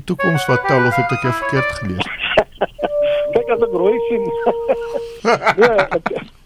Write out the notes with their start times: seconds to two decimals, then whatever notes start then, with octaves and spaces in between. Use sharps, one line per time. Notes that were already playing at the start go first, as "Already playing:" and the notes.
0.19 C#5
0.35 F#5
0.48 B4
0.64 G4
0.77 B4
0.92 F5
1.09 D#6
1.24 E4
1.42 C#5
1.56 D5
2.79 D5
3.40 A#4